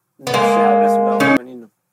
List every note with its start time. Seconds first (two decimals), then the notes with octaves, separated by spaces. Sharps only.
0.27 B3
0.34 G#3 A#3
1.20 C#4 D#4